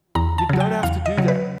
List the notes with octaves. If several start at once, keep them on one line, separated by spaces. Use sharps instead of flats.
E2 A#5
A5
C#3 F#3
G5
E2 F5
D#5
C#3 F#3
B4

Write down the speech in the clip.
You don't have to do that.